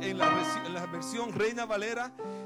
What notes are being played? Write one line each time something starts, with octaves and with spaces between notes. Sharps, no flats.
D#4 D#5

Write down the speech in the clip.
en la, versión Reina Valera